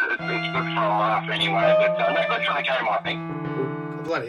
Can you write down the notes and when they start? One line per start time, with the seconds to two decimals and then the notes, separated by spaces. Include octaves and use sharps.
0.19 E3 F5
0.55 E3
1.14 E3
1.39 E3
1.62 F3 D#5
1.97 D5
3.05 E3
3.29 D3
3.45 D3